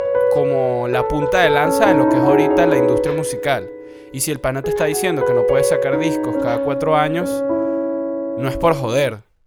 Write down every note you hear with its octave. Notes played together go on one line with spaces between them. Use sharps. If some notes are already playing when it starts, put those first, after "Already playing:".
Already playing: B4 C#5
B4
C#5
A4
B4
A4
C#4
D#4
E4
F#4
G#4
C#5
B4
G#4
F#4
B4
C#5
D#4
C#4
C#4
E4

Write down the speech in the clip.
como la punta de lanza de lo que es ahorita la industria musical. Y si el pana te está diciendo que no puedes sacar discos cada cuatro años, no es por joder.